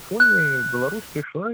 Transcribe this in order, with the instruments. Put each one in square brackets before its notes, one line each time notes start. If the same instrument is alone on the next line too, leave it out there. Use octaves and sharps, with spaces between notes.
[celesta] F#6